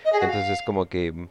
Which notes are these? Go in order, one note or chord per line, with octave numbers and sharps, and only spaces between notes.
D#5
G#4
F#4
F5